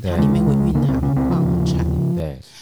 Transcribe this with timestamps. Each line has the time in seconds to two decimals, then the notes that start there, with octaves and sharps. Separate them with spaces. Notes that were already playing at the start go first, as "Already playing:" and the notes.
0.18 C#3 G#3
0.33 C#2
0.46 C#3
0.60 C#2
0.74 C#3 A#3
0.88 C#2 C4
1.02 C#3 C#4
1.16 C#2 C4
1.29 C#3 F3
1.44 D#2
1.58 C#3
1.72 D#2
1.86 C#3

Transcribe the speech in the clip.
它里面会蕴含矿产，对